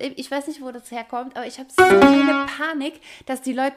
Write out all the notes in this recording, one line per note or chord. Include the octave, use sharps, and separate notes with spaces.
F#4
G3
C#4